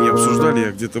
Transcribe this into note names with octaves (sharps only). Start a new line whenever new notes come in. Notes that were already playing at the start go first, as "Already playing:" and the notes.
Already playing: A#2 G#4
A#3
A#3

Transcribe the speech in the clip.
не обсуждали, я где-то